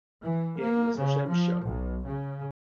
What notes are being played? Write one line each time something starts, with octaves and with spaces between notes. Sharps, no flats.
E3
A#3
C#3
F3
B1
C#3